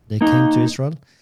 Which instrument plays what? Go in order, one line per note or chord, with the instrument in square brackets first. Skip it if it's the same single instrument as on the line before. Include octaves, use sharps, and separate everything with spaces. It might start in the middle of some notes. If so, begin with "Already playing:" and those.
[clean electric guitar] A#3 D#4